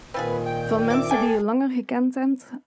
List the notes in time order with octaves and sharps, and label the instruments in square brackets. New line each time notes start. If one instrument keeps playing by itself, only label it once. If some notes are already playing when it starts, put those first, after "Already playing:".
[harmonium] A#2 D#3 [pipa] C4 F4 G#4 [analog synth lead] B4
[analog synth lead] G5
[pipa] C4 D4 E5 [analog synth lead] D6
[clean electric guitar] A4 G5 G#5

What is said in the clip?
Van mensen die je langer gekend hebt,